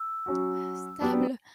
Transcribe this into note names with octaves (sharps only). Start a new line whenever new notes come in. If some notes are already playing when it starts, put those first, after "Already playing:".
Already playing: E6
F#3 C#4 F#4
F#3 B3 D4 G4